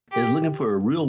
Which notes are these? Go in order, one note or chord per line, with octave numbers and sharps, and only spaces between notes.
G4